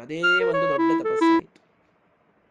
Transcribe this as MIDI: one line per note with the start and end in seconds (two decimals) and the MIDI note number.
0.24 0.37 89
0.40 0.49 70
0.53 0.77 73
0.78 0.98 64
1.04 1.18 69
1.21 1.38 64